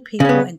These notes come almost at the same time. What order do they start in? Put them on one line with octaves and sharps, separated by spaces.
C#3 C#4 B3